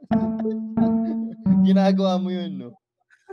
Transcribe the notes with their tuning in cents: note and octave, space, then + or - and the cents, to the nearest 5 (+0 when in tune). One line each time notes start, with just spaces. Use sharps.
A3 +10
A3 +40
F#3 +45